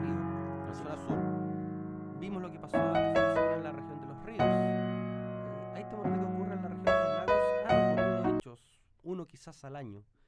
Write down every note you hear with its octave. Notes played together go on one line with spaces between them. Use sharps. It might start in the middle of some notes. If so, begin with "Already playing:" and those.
Already playing: F#2 C#3 E3
G#2 D#3 F#3
G#2 E3 C#5 E5
D#5 F#5
C#5 E5
B4 D#5
A#2 F#3 D#5 F#5
G#2 F#3
C#5 E5
B4 D#5
A#2 F#3 D#5 F#5
C#5 E5
D#4 F#4